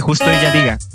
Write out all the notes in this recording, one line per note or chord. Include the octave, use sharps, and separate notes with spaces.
C#4 D#5
E4
E4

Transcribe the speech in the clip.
justo ella diga,